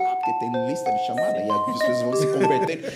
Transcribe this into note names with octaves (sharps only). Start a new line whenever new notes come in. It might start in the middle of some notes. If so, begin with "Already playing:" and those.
Already playing: F#5
A5
C5
F#5
D#5
C6
D#5
G4
A5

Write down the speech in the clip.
lá, porque tem lista de chamada. Sim. E as pessoas vão se convertendo.